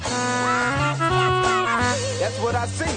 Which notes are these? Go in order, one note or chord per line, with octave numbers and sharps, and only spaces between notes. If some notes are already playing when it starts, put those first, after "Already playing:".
B3
C#4
D4
E4
F#4
A#3
B3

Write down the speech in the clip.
That's what I see.